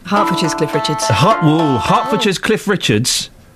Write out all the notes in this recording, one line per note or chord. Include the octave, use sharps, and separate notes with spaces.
D3 E4
D3
A3
A3
D3 F4
A3
A3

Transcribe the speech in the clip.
Hertfordshire's Cliff Richards. Hert- whoa, Hertfordshire's Cliff Richards